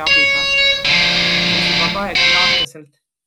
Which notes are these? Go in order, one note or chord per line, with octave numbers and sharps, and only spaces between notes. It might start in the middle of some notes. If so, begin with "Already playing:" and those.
C#5
D3 F3
F#4 C5